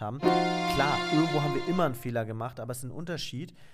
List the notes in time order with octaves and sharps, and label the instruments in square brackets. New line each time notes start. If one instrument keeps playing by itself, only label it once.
[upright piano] F3 D#4 F#4 [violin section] F4 F5